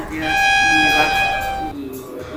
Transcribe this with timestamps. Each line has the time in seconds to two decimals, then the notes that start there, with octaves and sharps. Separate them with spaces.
0.22 G5 G#5